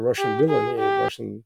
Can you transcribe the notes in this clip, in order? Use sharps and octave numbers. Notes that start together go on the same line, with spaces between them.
G4
G#4
G4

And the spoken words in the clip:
Russian byliny, Russian